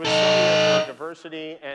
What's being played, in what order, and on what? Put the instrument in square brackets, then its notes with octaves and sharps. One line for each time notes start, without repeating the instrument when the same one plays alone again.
[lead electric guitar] D#4 A4